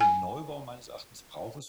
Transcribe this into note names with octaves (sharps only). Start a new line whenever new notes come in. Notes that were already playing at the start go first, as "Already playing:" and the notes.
G#5